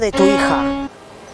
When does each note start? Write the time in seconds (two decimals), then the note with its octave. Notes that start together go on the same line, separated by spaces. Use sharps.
0.13 C#4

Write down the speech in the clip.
de tu hija.